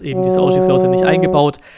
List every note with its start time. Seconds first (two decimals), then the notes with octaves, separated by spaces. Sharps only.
0.14 F#3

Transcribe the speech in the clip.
eben diese Ausstiegsklausel nicht eingebaut,